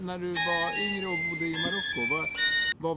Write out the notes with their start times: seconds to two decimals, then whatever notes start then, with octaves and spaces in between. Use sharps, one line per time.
0.34 G#5 A#6
0.74 B6 F7
1.07 C7
1.54 G#6 A6
1.93 D7
2.35 F#6 A#6